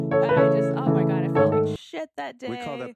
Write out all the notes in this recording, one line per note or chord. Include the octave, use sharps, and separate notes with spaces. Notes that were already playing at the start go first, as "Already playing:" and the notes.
Already playing: C#3 E3 A3
A4 C#5
B4
C#3 E3 A3 A4 C#5
C#3 E3 A3
G#2 D#3 A3 A4 C#5
A4